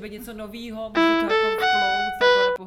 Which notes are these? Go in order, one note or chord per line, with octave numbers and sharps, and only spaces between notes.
E4
A4
F#5
B4